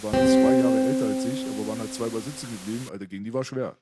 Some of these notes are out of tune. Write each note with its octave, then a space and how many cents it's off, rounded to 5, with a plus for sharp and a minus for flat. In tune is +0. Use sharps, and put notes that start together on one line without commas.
C4 +0 G4 -5